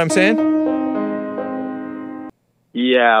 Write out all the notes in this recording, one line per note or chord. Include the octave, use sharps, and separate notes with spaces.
D#4
D#4
C4
G#3
C4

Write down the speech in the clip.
I'm saying? Yeah,